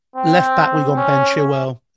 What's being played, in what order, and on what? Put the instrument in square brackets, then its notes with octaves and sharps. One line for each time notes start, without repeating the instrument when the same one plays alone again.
[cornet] C4
C#4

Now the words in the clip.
left back we gone Ben Chilwell.